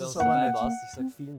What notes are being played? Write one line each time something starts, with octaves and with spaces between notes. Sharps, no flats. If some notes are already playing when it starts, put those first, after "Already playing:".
A#3 F#5
C4
A#3
A#3
C4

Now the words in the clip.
bei uns dabei nett. warst. Ich sage vielen